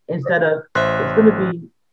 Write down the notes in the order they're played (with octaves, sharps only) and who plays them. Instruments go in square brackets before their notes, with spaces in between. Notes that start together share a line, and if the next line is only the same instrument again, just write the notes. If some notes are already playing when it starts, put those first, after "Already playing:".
[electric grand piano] A1 F#6 [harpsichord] C5 E5